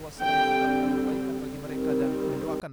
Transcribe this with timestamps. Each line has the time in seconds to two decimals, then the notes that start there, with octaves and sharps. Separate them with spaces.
0.20 D3 G3 C4 G5
1.65 D#3 G3 C4